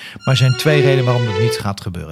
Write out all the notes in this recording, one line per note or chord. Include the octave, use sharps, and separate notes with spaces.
F6
F#4
B4
A4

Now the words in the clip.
Maar er zijn twee redenen waarom dat niet gaat gebeuren.